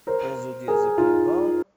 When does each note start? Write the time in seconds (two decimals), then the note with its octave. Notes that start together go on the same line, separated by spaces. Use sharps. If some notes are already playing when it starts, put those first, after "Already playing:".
0.07 A#4 C5
0.68 G#4 A#4
0.98 D#4 F4